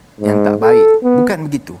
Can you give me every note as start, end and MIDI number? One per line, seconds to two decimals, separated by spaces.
0.21 0.54 44
0.63 0.95 69
1.04 1.26 59